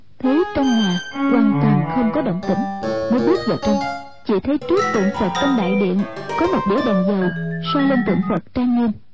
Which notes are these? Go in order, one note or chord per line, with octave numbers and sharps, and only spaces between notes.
G#4
G6
C#4
D3
E3
G3
A2
A#2
D#5
C#4
F5
C4 B4
E3 G#3 F#4 E6 A#6 B6
C#4 A#6
F2 G3 G4 A#5 B5
C5 F#5 B5 D#6 F6 A#6
B4 D7 G7
A2
G3
A#4
C5
D5
E3
G#4
A6
E6
G3
F#3
G#3
D#6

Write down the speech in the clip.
thấy trong nhà hoàn toàn không có động tĩnh, mới bước vào trong. Chỉ thấy trước tượng phật trong đại điện có một đĩa đèn dầu, soi lên tượng phật trang nghiêm.